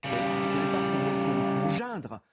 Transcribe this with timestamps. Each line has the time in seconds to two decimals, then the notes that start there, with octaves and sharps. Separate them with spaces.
0.04 C#3 G3